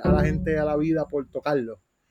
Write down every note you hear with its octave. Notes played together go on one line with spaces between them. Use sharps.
G#1 D2 F3 F#3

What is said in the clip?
a la gente a la vida por tocarlo.